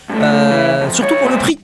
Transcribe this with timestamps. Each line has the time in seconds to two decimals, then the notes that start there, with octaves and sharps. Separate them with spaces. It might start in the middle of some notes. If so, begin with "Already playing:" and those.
0.09 G2 A3
0.50 E3 E4
0.81 F2
1.00 B1 C#5
1.23 A#2 C4